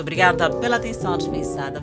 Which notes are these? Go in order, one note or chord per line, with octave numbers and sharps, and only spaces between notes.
C3 G#3 A#4 B4
F#4 G#4 C5 D5
D3 E3 F#4 G4
A#3 F#4 C#5